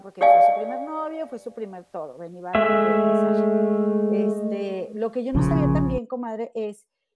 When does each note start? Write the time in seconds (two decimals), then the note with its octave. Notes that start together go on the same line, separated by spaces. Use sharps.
0.21 G4 D5 D#5 F5 G#5
2.55 G#3 A3 E5
5.34 A#1 C#3 F3